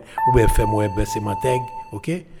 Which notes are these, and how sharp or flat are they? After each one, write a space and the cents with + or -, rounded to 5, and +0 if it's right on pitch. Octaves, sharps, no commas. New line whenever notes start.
A5 +15